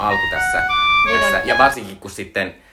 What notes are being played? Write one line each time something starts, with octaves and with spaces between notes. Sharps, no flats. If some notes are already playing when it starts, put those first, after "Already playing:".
A#5
F#5
D6
C#5
G#5